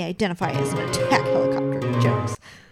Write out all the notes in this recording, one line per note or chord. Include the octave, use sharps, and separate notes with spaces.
C#3
C#3
D#3
F3
F#3
F3
C#3
B2
A#2
G#2